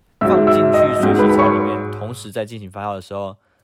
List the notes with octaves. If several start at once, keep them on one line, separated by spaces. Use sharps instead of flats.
G#2 F#3 E5 E6
E5 E6
D#5 D#6
G#2 F#3
B4 B5
B5
C#5 C#6